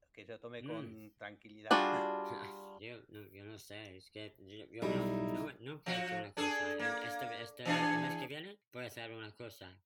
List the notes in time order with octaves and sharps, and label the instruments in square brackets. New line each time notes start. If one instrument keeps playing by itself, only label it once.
[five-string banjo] G3 D4 F4 F#4 G#4
[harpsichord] B1 G3 [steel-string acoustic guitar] D#4 E4
[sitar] F3 F#4
D4 G#4 A4
A#3
E3 D4 G#4